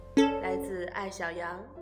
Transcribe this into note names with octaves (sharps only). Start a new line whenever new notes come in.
C#4 A4